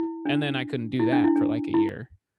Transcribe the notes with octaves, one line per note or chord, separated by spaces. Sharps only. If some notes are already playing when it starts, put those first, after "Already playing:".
Already playing: E4
D4
E4
D4
E4
D4
E4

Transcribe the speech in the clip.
and then I couldn't do that for like a year.